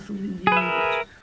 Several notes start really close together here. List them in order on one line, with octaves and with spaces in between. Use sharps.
G#4 B4 E5 A#4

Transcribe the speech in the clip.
são inimigos